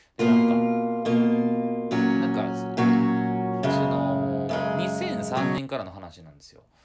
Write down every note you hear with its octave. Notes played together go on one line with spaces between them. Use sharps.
B2 A#3 F4
B2 A#3 F4
A#2 F#3 C#4 F#4
A#2 F#3 C#4 F#4
F#2 C#3 G#3
F#2 C#3 G#3
B2 F#3 C#4